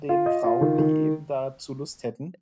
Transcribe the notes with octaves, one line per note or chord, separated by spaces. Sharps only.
F4
D#5
F4
D#3
D#3